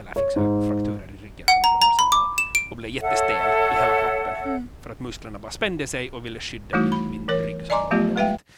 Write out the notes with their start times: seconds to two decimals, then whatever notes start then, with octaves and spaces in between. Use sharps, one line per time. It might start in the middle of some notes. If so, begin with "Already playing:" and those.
0.16 C#5
0.36 G#2
1.48 F#5
1.64 A#5
1.82 A#5
1.99 B5
2.12 D6
2.38 E7
2.55 D7
3.01 A4 C#5 E5 F#5
6.73 E3 G3 A3 D#4 E4 F#4
6.92 B5
7.28 E3 A#4 C#5
7.70 D5 D#5 G#5 A#5 C6 D6
7.91 F3 F#3 A3 B3 F4 G4
8.16 G3 G#3 B4 E5 F5 G5